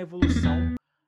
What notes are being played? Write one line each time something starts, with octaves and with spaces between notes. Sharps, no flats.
E2 C#4
B3
A#3
E2 B3